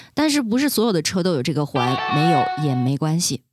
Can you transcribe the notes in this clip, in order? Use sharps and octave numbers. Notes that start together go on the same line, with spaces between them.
G4
F#4
A4
F#4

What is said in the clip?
但是不是所有的车都有这个环，没有也没关系。